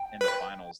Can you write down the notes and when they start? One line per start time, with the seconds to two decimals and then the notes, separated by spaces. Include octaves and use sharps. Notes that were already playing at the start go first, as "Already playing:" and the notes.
Already playing: G5
0.21 B4